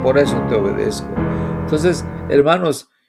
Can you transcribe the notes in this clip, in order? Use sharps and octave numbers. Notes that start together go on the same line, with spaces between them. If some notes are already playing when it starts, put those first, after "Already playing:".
Already playing: G1 F2 C3 A#3 C4
C#2 C3 F3 G#3 C#4
F1 E2 E3 G#3